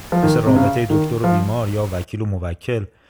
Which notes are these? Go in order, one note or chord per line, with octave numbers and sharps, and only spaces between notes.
F3
D#3
C3
C#3
D#3
F3